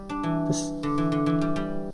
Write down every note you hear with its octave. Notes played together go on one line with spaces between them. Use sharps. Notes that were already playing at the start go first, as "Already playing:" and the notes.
Already playing: G3
D4
E3
D3
E3
D3
E3
G3
G3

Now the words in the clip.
this.